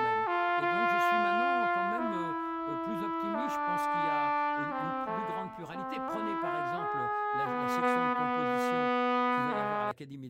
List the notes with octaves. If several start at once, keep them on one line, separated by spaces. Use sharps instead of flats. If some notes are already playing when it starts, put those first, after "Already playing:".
Already playing: A4
F4
F4
E4
D4
C4
A3
C4
E4
F4
G#4
B3
B3
B3
G#3